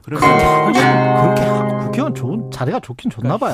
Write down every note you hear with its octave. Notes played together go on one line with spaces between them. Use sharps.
A2 D#3 F#4 C6
G#2 C3 G#3 F#4